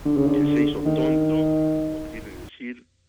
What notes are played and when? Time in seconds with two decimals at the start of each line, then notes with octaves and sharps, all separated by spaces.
0.05 D3
0.17 C#3
0.27 D3
0.85 D#3